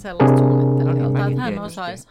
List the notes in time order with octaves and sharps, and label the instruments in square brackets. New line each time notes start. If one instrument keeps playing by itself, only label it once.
[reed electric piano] C3 D4 G#4 A#4